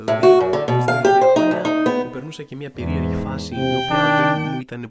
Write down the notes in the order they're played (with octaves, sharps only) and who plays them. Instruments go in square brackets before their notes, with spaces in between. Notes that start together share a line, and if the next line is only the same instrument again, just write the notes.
[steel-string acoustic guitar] A2
F#4
F#2
D3
B2
F5
G4
C5
D#4
D2
D#4
B3
[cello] E2 [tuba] G#2
[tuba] C3 [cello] G5
[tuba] D#3 [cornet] D4